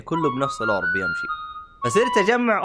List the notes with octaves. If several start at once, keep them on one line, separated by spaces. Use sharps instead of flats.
B5
C#6
D#6
F6
F#6
F6
D#6
C#6
C#6
B5